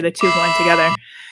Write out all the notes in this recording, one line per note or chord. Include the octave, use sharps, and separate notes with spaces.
E5 B5 D6 C7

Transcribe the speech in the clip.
the two going together?